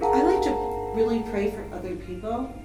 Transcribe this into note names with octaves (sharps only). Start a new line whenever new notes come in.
G#4 A#4 F5 F#5 A5 A#5